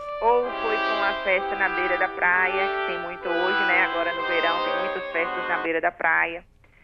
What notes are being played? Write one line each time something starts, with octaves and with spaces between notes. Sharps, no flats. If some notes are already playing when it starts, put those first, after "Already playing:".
Already playing: D5
G#3 C#4 E4 G4 C5
C5
B3 E4 G4
A3 D4 G4
B3 E4 G4 B4
C5
B3 D#4 G4 C5
C#5
G#3 B3 D4 F#4 C5